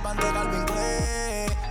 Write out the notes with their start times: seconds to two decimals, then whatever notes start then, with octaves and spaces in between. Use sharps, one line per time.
0.18 D#3 F#3 D#4
0.43 A#3 F4
0.69 F#3